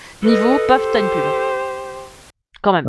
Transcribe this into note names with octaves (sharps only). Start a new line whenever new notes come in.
A4 B4 D#5
G4 C5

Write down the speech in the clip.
niveaux, paf, t'as une pub. Quand même.